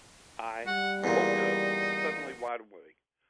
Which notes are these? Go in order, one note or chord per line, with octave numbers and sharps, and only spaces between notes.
G3 F#5
E2 A#2 D#4